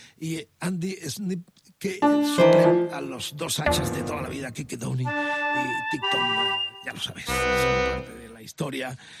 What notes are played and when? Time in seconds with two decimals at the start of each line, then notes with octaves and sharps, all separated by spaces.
2.02 D4
2.38 D#3 E3 C5
2.64 F3
3.66 G1 E2 A#2 D#3 F3 B3 D4
5.05 D4 A5
6.03 G4 B5 F7
7.28 C2 B3 C4 B4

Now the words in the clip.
y Andy Snip, que suplen a los dos hachas de toda la vida, Kiki Downey y Tick Tom. Eh, ya lo sabes, son parte de la historia